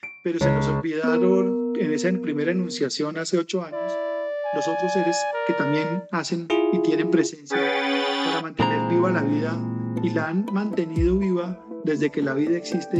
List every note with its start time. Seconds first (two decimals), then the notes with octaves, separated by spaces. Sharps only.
0.03 D7
0.41 C#2
1.04 B3 A#4
3.73 E4 D5
4.45 G#5
5.33 A#4
6.50 E4 F4 G#4
7.50 C#4 G#4 B4 F#5 G5 A6
8.60 A#2 E3 G#3 C4 A#5